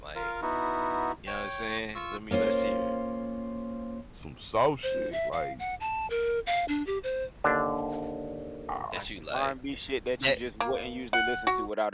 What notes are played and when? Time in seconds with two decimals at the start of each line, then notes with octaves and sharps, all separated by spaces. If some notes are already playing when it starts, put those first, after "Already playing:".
0.16 F4 A#4 F5
0.42 B3 D#4 E4 F#4
1.27 C#5 G5
1.95 F4 C#6 E6
2.31 A#3 C#4 F4 C5
4.83 C5
5.12 E5
5.32 F5
5.59 F#5
5.80 A5
6.10 A#4
6.47 F5
6.68 D4
6.86 G4
7.04 C5
7.44 D#2 D3 D4
10.61 A#3
11.13 F#5
11.47 F#4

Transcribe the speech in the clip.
like, you know what I'm saying? Let me let's hear it. Some soft shit like. ah, That you R&B shit that you just wouldn't usually listen to without